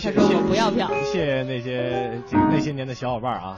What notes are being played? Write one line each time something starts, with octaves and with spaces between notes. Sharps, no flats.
E3 G3 G#3 A#3 C#4 F#4
G#4 C#5 D#7
D5
F4 D5
G4 G5
B1 G#2 C3 D#4 A#5